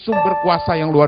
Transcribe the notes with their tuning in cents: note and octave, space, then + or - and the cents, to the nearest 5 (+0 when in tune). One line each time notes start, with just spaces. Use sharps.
D5 +0 A5 +0